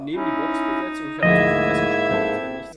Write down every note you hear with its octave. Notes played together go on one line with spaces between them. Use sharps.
C#4 D#4 E4
D2 G#2 F3 A#3 E4 D#5 E5 G#6
C4 A4